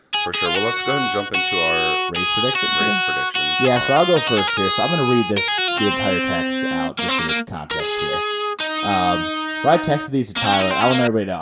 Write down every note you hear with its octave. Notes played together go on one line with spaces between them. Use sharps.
G#4
G#4
F4
F#4
F#4
G#4
F#4
F#4
G#4
F#4
F4
D#4
F#4
G#4
A#4
G#4
A#4
G#4
F#4
F4
C4
A#3
C4
A#3
A#3
A#4
G#4
D#4
A#3
C4
C#4
D#4
C4
C#4
A#3